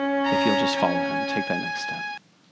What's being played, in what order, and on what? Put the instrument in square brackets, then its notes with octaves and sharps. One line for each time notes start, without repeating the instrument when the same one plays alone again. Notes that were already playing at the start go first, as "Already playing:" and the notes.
Already playing: [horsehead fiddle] C#4
[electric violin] A#5
[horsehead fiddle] C#4 [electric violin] G#5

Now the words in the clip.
if you'll just follow him. Take that next step.